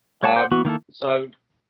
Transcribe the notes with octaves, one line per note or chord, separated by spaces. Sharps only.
G#3 C#5 F#5 A5
C5 F#5
E3 B3 F#4
D#3 A#3 E4 A4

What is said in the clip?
Um, so